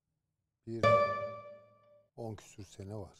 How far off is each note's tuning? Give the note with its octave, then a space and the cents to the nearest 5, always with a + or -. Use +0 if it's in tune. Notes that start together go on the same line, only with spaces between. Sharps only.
D5 -10